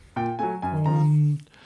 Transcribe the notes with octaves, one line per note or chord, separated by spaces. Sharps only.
A#2 G5
F#3 A3 G#5
F#2 G#5
C#3 F3 A#5